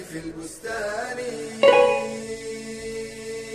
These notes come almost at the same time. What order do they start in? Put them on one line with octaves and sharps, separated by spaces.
C#5 B4 G#5